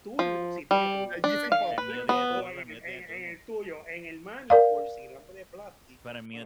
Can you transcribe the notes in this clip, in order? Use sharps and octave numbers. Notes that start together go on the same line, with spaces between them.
F3
G3
D4
F5
B4
B3
A#4 D5 F5